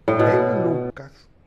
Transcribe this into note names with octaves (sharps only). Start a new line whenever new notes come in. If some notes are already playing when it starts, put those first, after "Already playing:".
A2
B2